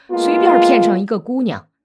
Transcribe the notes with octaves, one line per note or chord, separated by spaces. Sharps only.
G#3 A#3 B3 F4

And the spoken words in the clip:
随便骗上一个姑娘，